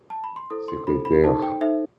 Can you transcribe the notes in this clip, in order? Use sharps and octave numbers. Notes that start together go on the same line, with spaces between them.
A5
B5
C6
E4 A4 C5 D#6
C6
E4 A4 C5 B5
B5
D#4 A4 C5 A5
G5
D#4 A4 C5 E5